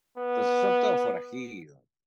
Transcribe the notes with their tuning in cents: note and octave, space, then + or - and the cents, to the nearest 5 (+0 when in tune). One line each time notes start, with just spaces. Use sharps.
B3 -10